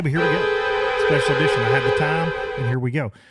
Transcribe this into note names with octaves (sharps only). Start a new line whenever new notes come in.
G#4 A4 B4 C5 G5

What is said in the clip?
But here we go special edition. I had the time, and here we go.